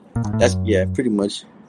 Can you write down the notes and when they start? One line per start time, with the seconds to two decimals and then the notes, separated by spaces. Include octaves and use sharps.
0.16 A#2
0.25 G#2
0.33 A2
0.42 F#2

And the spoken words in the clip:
that's yeah, pretty much.